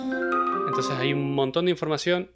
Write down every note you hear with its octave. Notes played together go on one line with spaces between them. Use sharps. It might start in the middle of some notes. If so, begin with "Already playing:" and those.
Already playing: C4
F4 G6
F6
G#4 D#6
D#6
G3 D6
C4 C6
F4
G#4